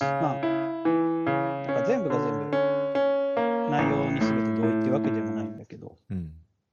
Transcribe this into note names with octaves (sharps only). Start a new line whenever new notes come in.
C#3
E4
E3
C#3
C#4
D3
C#4
C#4
A#3
A1
A2
A2
A2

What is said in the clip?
まあ、なんか全部が全部内容に全て同意っていうわけでもないんだけど、うん。